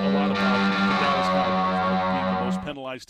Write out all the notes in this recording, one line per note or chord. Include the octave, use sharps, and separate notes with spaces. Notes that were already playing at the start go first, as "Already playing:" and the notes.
Already playing: G2
G2
G2
G2
F#2